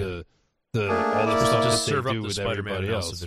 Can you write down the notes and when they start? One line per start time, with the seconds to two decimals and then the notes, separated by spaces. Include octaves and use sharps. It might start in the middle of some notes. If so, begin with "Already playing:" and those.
0.88 A3 A#3 D4 G#4
1.26 A#3 E4 D5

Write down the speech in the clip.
the the all the stuff just that serve they up do the with Spider-Man everybody else.